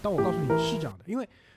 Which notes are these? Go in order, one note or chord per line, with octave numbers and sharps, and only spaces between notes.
A1 G4
E3 A#4